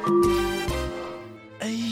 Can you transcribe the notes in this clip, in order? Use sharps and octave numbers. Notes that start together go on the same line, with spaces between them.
F4 D6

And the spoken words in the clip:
哎